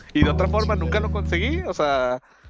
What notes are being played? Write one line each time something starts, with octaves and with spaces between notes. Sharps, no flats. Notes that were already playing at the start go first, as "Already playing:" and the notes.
D#2 F#3